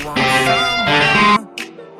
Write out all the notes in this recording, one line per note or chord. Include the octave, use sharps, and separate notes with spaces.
C4 G4
F5
D3
G4
G#3